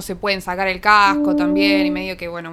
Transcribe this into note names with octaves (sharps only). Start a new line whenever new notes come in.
D4